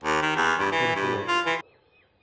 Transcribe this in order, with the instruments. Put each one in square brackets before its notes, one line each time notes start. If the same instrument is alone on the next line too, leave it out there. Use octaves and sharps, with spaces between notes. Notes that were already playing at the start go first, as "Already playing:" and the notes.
[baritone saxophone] D#2
D#3
E2
G2
E3
G2
F4
E3